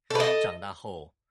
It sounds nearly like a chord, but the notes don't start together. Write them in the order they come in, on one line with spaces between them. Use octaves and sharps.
A4 B4 D#5